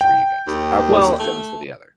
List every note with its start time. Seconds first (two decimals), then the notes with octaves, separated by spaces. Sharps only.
0.01 G5
0.48 D#2
1.20 A3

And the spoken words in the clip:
for you guys? How close well, is Jones to the other?